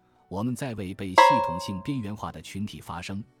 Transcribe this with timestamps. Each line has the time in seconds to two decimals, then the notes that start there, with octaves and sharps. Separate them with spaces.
1.18 C5 C#5 A#5 B5